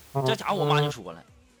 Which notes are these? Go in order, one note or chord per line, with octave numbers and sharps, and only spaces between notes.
C#3
C3
D3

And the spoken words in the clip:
这家伙我妈就说了，